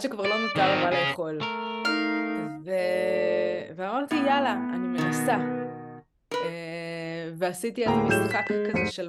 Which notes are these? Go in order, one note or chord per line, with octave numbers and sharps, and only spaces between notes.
D5
D#3 C4
C#4 G#4
A3 A#4
D#4 F5
G#2 A3 A4 D5
A2 B3
B2 D#3
A#4 B4
D2 A2 A#3 G#4 G5 A#5
A2 F#3 G#3 G4 G6 E7
B6
G#3
F1 G#2 C5 B6 C#7 D#7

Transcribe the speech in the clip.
שכבר לא נותר מה לאכול. ו... ואמרתי, יאללה, אני מנסה. Uh, ועשיתי איזה משחק כזה של